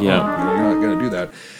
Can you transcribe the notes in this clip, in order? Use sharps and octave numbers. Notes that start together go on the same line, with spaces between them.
G#3
D4
C#4
A4
D#4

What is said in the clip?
yeah. you know, you're not going to do that."